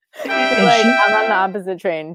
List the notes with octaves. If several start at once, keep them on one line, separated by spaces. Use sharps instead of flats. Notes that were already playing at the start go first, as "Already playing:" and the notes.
G3 D4 G4 E5 G5
C4 F4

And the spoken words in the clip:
and like she- I'm on the opposite train.